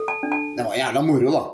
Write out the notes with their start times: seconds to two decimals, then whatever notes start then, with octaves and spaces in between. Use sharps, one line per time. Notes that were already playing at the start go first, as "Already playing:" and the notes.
Already playing: A4
0.08 A5
0.23 D4
0.32 A5